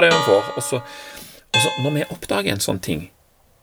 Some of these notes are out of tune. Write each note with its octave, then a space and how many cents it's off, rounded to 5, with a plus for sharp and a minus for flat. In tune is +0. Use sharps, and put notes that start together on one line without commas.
C#4 +45 A#4 +35 D#5 -35
C5 +10 A5 -40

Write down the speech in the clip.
det vi får. Og så, og så, når vi oppdager en sånn ting